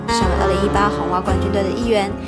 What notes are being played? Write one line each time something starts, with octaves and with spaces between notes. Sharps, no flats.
A#3
F3
G3
D3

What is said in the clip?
身为二零一八红袜冠军队的一员，